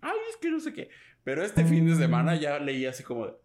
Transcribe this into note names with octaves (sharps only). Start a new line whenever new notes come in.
E3